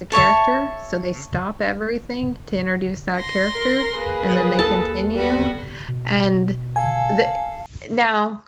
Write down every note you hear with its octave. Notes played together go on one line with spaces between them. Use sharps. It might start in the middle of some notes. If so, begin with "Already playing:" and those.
A4 C#5 E5 A5
C6 A#6
A#4
A#3 G#4 B4
F#3
D#2 A4 A5
G3 B3 F#4 B4
B2
A4 F5 G#5